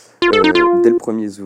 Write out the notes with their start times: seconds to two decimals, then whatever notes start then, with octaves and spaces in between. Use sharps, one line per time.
0.22 F4
0.33 A4
0.44 D#4
0.55 F4